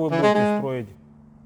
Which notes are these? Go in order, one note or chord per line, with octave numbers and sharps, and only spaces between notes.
E3
G#3
G#3